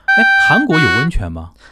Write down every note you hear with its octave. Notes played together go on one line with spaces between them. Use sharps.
G5
F#4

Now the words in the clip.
哎，韩国有温泉吗？